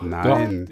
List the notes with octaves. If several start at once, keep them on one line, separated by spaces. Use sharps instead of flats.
D#4